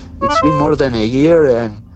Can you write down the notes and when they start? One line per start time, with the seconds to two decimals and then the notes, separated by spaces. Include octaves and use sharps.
0.22 C#5
0.29 D4
0.36 E5
0.42 C5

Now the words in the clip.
it's been more than a year and